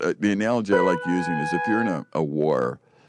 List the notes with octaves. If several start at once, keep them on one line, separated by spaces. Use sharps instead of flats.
B4 B5 F#6
G#5